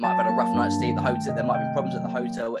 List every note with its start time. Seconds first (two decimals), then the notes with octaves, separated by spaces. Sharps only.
0.04 F#3 A5
0.29 A#3
0.54 G2
0.80 D#3
1.04 A3 G5
1.29 C3 D#5
1.55 C3 G5
1.80 F#3
2.05 A#3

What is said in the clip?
might have had a rough night's stay at the hotel. There might have been problems at the hotel.